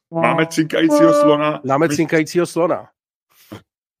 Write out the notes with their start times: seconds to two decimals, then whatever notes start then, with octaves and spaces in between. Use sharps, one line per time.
0.14 E3
0.90 D4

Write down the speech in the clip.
Máme cinkajícího slona. Máme cinkajícího slona.